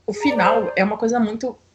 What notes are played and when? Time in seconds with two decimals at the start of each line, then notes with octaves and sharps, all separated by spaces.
0.14 G#4
0.22 A#5
0.29 D5
0.37 C5